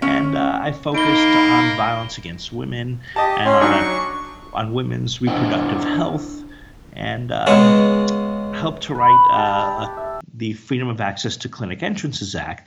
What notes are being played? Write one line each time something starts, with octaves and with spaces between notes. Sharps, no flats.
C#4
A#3 D#4 B5 D7 G7
G4 D#5 A5
C#4 C6
F#3 D4 D#4 C#6
D4 E4 C5 D#5 F#5 G5
C#3 G#3 B3
B4
G4 A5
E5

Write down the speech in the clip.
And uh, I focused on violence against women and on, a, on women's reproductive health, and um, helped to write uh, the Freedom of Access to Clinic Entrances Act.